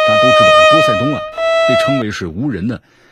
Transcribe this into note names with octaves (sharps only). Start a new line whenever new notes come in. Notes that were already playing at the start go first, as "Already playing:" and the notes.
Already playing: D#5
E5